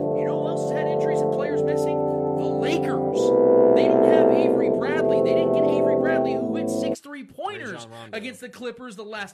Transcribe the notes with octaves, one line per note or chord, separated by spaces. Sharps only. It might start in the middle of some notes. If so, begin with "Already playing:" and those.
Already playing: G2 D3 F3 A3 A4
F2 D3 G3 A4
C2 B2 A3 B4
A4
A4
E2 C3 F3 A3
D4
C4
A1 A2 F3 A3 B3